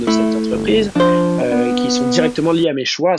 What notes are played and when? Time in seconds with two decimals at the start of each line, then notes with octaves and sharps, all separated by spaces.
0.07 A3 E4
0.52 G1
0.95 F3 D4 C5
1.51 B3